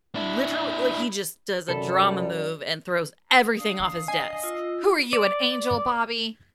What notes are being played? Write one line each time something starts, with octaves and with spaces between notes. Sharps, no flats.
D4 E4
F#2 C3 A4 D5 B5
D4 F5 D#6
D#5 G#5 C7
F4 E6
D5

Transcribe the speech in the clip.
literally like he just does a drama move and throws everything off his desk. Who are you, an angel, Bobby?